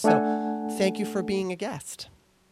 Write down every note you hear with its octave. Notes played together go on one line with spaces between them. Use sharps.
A3 D4 A4 F#5 G#5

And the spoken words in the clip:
So thank you for being a guest.